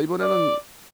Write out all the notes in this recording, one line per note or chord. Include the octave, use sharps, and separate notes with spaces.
D5